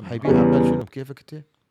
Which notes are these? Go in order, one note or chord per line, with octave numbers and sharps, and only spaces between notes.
E2 C#3 G3 C#4